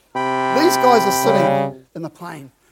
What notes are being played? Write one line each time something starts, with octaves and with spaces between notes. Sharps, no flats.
C3 G5 B5
C#3 G3